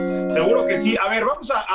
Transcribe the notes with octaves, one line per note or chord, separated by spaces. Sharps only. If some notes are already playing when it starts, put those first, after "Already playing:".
Already playing: F#3 C#4 F4 C5
D#5
C4 F4 D#5
C#5
G#3 C#4 F4